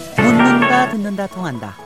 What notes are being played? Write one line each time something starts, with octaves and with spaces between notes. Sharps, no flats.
C#3 F3 A3 D4 A4
G4 A#4
A4 C#5
C#5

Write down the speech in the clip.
묻는다, 듣는다, 통한다.